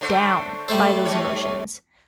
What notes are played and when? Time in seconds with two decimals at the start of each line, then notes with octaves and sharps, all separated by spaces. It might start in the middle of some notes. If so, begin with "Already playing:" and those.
0.01 D3 A3 C5
0.68 G3 A3 A4 C5
1.05 G#2 C#5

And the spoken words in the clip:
down by those emotions.